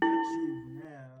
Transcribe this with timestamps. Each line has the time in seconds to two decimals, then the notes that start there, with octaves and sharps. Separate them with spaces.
0.02 E4